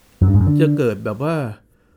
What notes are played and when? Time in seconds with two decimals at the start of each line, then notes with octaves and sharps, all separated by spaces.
0.22 F#2
0.28 G2
0.34 G#2
0.41 F#2
0.47 D3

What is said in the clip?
จะเกิดแบบว่า